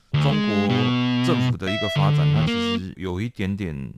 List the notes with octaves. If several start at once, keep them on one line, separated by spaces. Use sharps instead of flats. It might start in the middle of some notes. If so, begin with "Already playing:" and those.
D2
G#3
B2
E5
D3
D#2
A#3